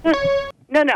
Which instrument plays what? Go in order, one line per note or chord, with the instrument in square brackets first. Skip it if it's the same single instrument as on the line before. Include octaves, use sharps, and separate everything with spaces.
[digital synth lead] C#5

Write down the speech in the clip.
No, no, no.